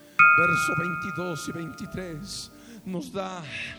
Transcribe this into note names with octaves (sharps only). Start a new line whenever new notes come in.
D#6 F6 C#7 D#7